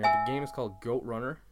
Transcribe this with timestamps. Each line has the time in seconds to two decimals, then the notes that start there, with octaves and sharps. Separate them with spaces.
0.03 E5 G#5 E6